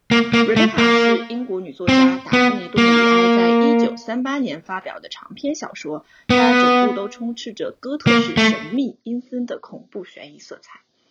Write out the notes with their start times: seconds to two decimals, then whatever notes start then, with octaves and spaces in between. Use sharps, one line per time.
0.11 A#3
0.33 A#3
0.56 A3
0.78 A#3
1.89 C4
2.33 B3
2.78 A#3
6.30 B3
8.07 A#3
8.37 A3